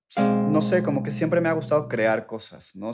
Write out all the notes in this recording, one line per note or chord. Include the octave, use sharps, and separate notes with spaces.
B1 G#3 C4 D5 F5